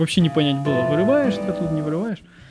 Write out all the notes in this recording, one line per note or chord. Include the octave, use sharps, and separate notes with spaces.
C#3
F2 A2 E4 F4 A4 B4
E2 G3 D#4 E4 B4 D5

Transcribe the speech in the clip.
вообще не понять было, вырываешь ты оттуда, не вырываешь,